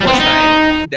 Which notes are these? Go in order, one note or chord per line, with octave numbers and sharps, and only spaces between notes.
G3
C4
B3
D#4